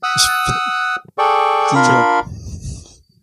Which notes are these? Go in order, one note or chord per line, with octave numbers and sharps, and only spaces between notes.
F#5 D#6 E6 F#6
G#4 A4 D5 G5 C#6
D4 F4 A#4 F5 B5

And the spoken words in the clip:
Ich die. Entschuldigung.